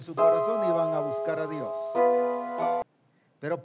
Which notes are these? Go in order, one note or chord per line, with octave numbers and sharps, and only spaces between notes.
G#4 C5 E5
B3 F4 B4 D5
D5 F5 F#5 A5